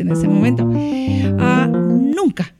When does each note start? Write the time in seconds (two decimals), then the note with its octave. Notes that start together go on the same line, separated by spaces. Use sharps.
0.10 E3
0.26 D4
0.43 A#2
0.59 A#2
0.75 D4
0.92 C4
1.08 G2
1.24 G3
1.40 E3
1.57 A#3
1.74 F3
1.90 A#3